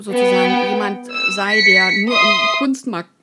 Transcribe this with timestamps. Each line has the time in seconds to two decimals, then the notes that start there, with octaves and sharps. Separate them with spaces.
0.12 B3 G5
1.13 E6
1.49 B6 C#7
2.11 E5 C6 D#6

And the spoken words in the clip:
sozusagen jemand sei, der nur im Kunstmarkt